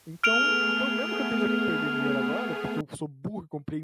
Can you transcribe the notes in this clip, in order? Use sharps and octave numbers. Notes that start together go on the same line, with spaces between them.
A3 B3 G#4 F6 D7 F7